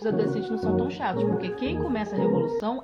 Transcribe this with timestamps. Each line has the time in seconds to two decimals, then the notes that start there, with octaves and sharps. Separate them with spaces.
0.02 G#4
0.10 C#3 E3 A#3 C#4 F#4
0.62 F#2 D#3 F#3 A#3 C#4
1.13 A#2 G#3 C#4 A#4
1.23 G#4
1.33 F#4
1.43 G#4
1.65 E2 D#3 A#3
2.06 G#4
2.17 C#3 G#3 B3 A#4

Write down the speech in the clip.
os adolescentes não são tão chatos. Porque quem começa a revolução